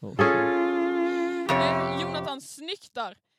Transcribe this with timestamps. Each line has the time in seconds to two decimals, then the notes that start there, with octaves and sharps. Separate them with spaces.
0.19 C#4 F4 G#4 A4
1.49 F2 C3 G4 C#5